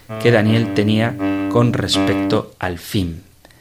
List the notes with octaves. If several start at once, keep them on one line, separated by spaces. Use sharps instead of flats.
A2
G2
G2
G2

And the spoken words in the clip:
que Daniel tenía con respecto al fin.